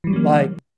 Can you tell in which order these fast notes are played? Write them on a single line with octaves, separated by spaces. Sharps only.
E3 G3 F#3 C#4 A#3